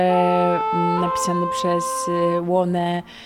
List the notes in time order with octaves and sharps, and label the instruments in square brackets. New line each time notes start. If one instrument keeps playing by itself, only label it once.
[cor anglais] A4
C5